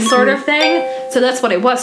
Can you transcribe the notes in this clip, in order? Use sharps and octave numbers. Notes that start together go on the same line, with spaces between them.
C#6 A6
C5 G5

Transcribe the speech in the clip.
sort of thing. So that's what it was.